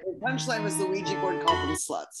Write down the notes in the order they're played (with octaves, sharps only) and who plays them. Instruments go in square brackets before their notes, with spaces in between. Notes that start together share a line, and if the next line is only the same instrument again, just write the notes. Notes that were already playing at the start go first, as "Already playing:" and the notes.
[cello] D#3
E3 D#4
D3 A4
[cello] F2 F#4 [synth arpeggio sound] B5